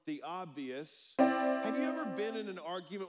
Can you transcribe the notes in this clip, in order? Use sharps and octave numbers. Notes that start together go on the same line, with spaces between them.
C4 E4 D5 G5